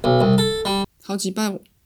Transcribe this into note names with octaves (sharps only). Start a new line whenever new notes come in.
B1
C2
A4
G3